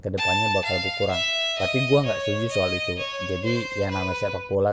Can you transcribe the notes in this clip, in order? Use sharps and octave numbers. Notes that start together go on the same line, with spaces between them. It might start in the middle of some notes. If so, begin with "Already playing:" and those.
A5
F5
E5
D#5
C#5
D#5
C#5
C5
B4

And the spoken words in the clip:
ke depannya bakal berkurang. Tapi gue nggak setuju soal itu. Jadi yang namanya sepak bola